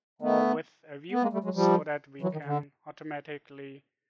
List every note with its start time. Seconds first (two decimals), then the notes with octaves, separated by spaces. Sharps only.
0.22 A3 B3
1.12 B3
1.22 G#3 A#3
1.33 G3 A3
1.44 F#3 G#3
1.55 F3 G3
2.21 E3 F#3
2.32 D#3
2.44 D3